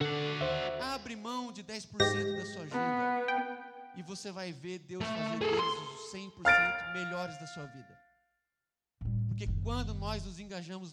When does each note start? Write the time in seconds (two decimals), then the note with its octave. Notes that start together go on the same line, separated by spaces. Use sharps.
0.01 D3 F#4 A4 D5
0.41 D#2 C5 E5
2.00 G#2 G4 A#6
2.71 B3
3.28 G5
5.01 A3
5.42 G#4 A4
5.59 C6
6.45 F5 F6 A6 D7
9.01 A2 G3
9.46 F#1 D#3